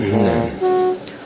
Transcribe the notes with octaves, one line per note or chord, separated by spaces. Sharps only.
A#2
F#4